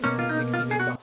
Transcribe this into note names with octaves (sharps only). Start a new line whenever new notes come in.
B2 A#3 C#4
F4
D#4
F4
G#4
F#4